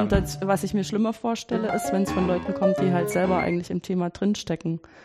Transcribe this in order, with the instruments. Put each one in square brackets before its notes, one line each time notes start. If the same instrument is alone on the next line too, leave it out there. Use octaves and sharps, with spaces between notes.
[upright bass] D3
[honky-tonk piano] F#3
F5
C#4
D#2
E2
C#4
D5
C#3
G#3
C#7
E2
C7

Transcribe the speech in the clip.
Und das, was ich mir schlimmer vorstelle, ist, wenn es von Leuten kommt, die halt selber eigentlich im Thema drinstecken